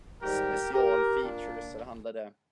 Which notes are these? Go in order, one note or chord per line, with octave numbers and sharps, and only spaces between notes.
G#2 D#3 G3 G4 A#4
G4 A#4
A#2 A#3 D4